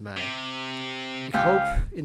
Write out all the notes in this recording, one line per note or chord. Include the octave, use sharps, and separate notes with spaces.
C3
C#2 G4 F5